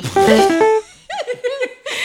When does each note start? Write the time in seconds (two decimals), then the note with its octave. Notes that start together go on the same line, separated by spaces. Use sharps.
0.16 G4
0.27 A3
0.38 G4
0.50 E4
0.61 A4